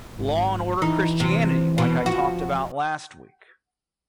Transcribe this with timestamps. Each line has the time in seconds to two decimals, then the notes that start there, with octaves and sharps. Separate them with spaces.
0.16 G#1
0.82 E3 D#4
1.20 C3
1.78 B2
2.06 F3 F#4